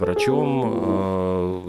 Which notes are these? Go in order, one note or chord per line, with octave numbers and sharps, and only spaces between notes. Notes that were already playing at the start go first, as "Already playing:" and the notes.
A4
G#4
B3 G4
A2
F4
E4
D#4